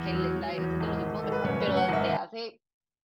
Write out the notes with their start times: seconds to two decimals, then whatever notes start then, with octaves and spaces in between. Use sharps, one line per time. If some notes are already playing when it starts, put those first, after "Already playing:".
Already playing: E2
0.14 F#3
0.36 F#3
0.58 E2
0.80 G#1
1.02 G#1
1.19 G#1 A4
1.32 B4
1.44 F#2 C#5
1.60 B4
1.67 F#2
1.77 F#5
1.88 G#1 E5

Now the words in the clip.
que le- la es de los últimos fonemas, pero desde hace